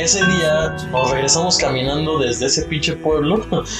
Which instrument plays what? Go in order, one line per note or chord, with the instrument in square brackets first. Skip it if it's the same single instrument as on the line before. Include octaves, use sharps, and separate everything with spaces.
[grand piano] D#2 [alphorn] F#3 [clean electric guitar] C#5 [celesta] G6
[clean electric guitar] A5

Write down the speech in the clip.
Ese día nos regresamos caminando desde ese pinche pueblo